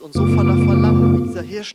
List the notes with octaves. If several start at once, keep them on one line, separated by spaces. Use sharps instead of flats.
F#2 C#3 A3 B3 F4 D6